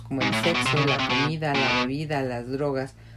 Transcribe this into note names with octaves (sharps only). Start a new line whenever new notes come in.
G#2
A2
A2
B2
C3
C#3
C#3
C3
B2
A#2
B2